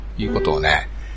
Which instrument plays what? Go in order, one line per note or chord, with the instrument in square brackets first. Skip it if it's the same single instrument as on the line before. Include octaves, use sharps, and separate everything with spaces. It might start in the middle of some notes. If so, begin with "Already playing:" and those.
[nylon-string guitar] G4
B3
G4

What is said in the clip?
いうことをね、